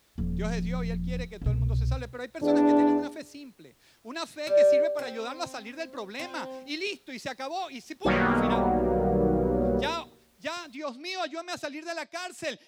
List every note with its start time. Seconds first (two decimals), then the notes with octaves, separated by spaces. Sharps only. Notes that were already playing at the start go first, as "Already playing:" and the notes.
0.18 D#1 F3
1.42 C2 B2
2.42 E2 D4
4.47 G3
4.99 C4
6.19 C4
8.05 B1 D#3 F#3 G3 A#3 B3